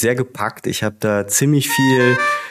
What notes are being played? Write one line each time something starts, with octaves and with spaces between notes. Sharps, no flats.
A#5
C5
D5